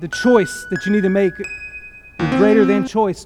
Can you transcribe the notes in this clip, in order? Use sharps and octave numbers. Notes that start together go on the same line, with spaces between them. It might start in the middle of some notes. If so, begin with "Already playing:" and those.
F#6
G#6
D#7
D#2
C4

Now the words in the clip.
the choice that you need to make, your greater than choice,